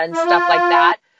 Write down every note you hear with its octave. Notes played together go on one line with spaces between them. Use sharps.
E4
F4